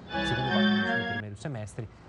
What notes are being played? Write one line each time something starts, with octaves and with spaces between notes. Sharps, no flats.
C2 E3 C#5 G#5 F#6 A6
F#3 G#3 F#4 G6 A6
A#3 F5 G#6